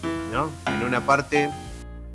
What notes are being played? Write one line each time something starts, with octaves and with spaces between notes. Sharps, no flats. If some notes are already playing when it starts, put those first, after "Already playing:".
E3
C#2
G5